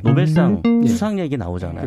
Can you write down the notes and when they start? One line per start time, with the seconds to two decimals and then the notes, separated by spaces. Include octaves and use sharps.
0.07 C#3
0.22 D#3
0.36 F3
0.49 G#3
0.65 A#3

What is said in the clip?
노벨상 예. 수상 얘기 나오잖아요.